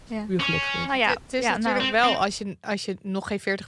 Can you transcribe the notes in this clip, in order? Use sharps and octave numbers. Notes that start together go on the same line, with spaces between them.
C#4
C4
C4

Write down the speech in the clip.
Ja. Puur geluk geweest. Nou ja, het is ja, natuurlijk nou, wel als je, als je nog geen 40